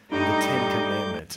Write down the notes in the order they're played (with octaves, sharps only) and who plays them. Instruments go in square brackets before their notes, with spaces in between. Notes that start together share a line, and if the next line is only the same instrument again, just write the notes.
[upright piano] G2 [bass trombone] G3 [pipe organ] A3 D6 G6 [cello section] D#4